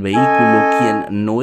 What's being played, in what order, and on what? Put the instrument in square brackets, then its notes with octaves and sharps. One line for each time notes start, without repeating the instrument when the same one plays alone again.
[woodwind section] C#4 A4 D#5 G#5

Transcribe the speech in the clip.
vehículo, quien no